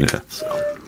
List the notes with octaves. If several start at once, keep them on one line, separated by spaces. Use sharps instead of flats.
D#5
D5